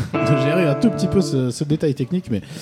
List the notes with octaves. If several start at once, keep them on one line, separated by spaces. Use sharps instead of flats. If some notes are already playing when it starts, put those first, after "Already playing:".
D3 E4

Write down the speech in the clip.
de, gérer un tout petit peu ce, ce détail technique, mais